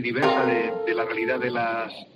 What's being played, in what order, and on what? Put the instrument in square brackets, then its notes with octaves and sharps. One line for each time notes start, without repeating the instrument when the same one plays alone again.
[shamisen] C4 A#4 F5 [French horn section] A4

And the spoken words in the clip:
diversa de, de la realidad de las